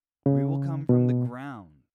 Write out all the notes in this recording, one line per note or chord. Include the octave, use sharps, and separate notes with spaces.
C#3
B2